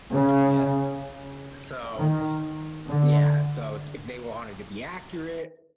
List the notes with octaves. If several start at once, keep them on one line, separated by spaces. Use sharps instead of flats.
C#3
D#3
D3